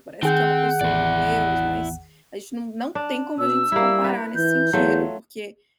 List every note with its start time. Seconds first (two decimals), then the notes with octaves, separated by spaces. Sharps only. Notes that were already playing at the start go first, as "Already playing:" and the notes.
0.23 D#3 C4 G#4 F#5 G5 G6
0.81 A1 E2 E4 D5
2.95 D4
3.39 B2 E6
3.72 G3 A#3 E4
4.04 A#4 B4
4.35 E3 G6
4.73 E2 F#3 A3 F4